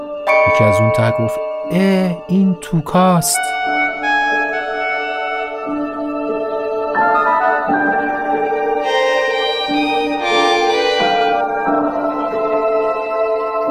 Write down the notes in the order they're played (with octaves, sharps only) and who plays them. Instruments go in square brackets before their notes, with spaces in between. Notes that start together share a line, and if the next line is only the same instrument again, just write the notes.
[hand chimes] D#5 G5 B5 C#6 C#7 D7
[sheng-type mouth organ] F#5
G#5
F#5
[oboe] F5
D#6
B5
F#5
[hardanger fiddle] C5 A#5
G5
D#6
F4 D6
B4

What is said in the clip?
یکی از اون تا گفت اه این توکاست